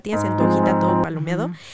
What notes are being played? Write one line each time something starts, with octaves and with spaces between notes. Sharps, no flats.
G#2
F3 G#3 C4
G#2
F3 C4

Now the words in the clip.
tienes en tu hojita todo palomeado